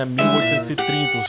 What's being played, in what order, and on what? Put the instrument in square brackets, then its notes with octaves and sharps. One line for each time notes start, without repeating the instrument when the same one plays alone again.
[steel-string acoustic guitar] E3 G3 G#3 [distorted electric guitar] E5
[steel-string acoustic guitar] A#2
[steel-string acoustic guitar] G4 [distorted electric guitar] F#5